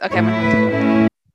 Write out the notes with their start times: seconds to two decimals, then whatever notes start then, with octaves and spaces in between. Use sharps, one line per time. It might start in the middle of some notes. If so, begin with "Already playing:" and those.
0.11 A2 A3 E4 C#5
0.41 B4
0.70 A2 A3 C#4 E4